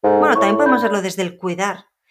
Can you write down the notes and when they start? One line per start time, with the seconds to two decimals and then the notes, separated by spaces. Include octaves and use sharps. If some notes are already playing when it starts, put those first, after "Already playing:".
0.04 G#2 A4
0.36 A2 C#5 C#6
0.66 D4 D5 B5 G6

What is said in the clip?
Bueno, también podemos verlo desde el cuidar,